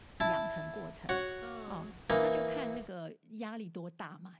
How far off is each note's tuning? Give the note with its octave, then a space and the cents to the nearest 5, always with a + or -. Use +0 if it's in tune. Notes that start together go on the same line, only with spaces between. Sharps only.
E4 +0 A5 +0
F#4 +0 C#5 +0 F#5 +0
E3 +0 A#3 +0 D#4 +15